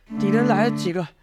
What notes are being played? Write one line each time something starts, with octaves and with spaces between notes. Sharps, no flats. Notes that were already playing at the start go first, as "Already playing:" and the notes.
D3 A3